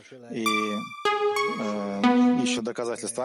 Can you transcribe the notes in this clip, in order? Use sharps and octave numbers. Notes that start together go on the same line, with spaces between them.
D6
G#4
C#6
B3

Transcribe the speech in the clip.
и э, ищут доказательства.